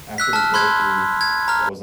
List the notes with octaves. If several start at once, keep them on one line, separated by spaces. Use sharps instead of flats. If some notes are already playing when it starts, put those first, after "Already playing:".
E6 F#6 B6
A5 F6
B5 C6 F#6 G#6
G#6
A#5 F6